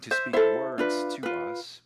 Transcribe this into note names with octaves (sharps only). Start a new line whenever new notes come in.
C5 E5
E4 A4 C5 E5
D4 F4 B4
F4 B4